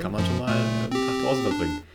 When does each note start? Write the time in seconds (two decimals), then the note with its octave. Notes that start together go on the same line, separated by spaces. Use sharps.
0.18 F#2 F3
0.48 A#2 A3
0.92 C4 G4
1.51 D4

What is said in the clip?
kann man schon mal einen Tag draußen verbringen.